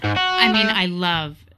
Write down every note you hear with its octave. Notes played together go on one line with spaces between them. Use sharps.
G#2
F#4
A3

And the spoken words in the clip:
I mean, I love